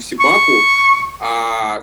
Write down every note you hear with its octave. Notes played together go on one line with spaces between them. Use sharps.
C#6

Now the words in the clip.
Сибапу, а